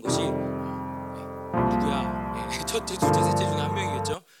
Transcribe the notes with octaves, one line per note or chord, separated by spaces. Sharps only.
F2 C3 D#3 G3
C2 A#2 F3
G2 D3 F3 A#3 D4